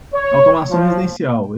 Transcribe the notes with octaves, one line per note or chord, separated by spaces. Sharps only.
C#5
F3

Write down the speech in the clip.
automação residencial.